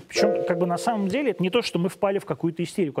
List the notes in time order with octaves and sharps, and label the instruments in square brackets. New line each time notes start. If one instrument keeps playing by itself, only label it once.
[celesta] F4 A4 A#4 C5 D5 F5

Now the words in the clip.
Причем, как бы на самом деле, это не то, что мы впали в какую-то истерику,